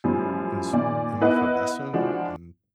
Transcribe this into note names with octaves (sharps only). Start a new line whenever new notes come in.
F#2 A2 F3 G3
A#2 D#3 D5 G#5
B3 E4 B4 D#5 F#5
F3 G#3 D4 E4 F#4